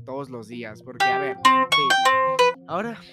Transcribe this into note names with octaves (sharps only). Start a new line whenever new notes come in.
G4
C4
C#6
G5
C4
B4